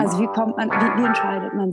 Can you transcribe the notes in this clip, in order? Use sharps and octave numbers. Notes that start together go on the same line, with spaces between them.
G2
C#2 F3 F#3 B3 C#4 D4
G4 A4 A#4 G5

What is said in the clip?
Also wie kommt man, wie, wie entscheidet man